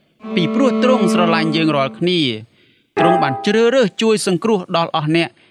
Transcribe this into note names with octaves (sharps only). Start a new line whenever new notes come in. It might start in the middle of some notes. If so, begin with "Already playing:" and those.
G3 A3
E4 G4 G#4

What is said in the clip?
ពីព្រោះទ្រង់ស្រឡាញ់យើងរាល់គ្នាទ្រង់បានជ្រើសរើសជួយសង្គ្រោះដល់អស់អ្នក